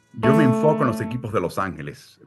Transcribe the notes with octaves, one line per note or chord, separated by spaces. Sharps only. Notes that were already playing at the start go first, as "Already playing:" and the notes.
A3